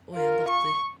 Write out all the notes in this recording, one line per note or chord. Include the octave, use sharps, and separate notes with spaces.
F4 A#4
C#6